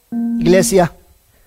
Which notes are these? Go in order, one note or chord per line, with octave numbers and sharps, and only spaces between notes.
A#3